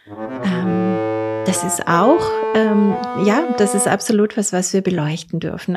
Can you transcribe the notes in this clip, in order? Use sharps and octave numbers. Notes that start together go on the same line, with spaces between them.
G#2
A2
C3
B2
B2
A2
F3
B3
A3
B3